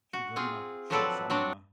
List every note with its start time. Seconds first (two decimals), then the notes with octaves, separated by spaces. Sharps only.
0.13 F#4
0.36 C4 F4 G#4
0.90 F3 F#3 C4 A4 B4 D5
1.30 F#3 C4 D4 F#4 D5